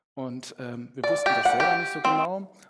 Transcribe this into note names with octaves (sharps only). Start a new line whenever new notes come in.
D5
G4
F#5
G4
C4